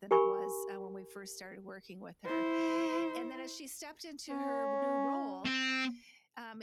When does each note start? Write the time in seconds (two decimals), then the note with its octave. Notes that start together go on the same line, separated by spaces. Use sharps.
0.11 G4 A#4 G#5 B5 C#6
2.26 E4 C5
4.30 C#4
5.45 C4